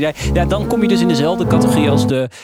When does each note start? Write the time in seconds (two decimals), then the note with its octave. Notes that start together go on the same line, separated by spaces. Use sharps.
0.21 C#2
0.63 A#3
1.42 D2 G#2 B2 G#3 A3 B3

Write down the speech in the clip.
Ja, ja, dan kom je dus in dezelfde categorie als de